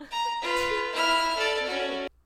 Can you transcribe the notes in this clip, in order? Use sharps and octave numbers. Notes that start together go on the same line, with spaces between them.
A#5
F4 B4
E4 F6
A4 D5
C#4 F#4